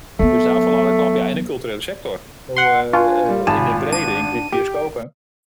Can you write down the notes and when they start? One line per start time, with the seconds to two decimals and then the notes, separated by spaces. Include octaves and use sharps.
0.19 F#3 A3 B3
2.56 F#5 C6
2.93 D4 F4 G#5 C#6 F#6
3.29 G3
3.47 G#1 G#5 A5 B5 E7
3.92 D4 F#5 D#7
4.52 G4 G5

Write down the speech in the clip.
Dus daar vallen de klap. Ja, en de culturele sector. In de brede, inclusief bioscopen.